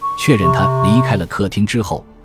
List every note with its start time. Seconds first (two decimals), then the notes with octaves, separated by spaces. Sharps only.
0.02 C#6
0.38 C3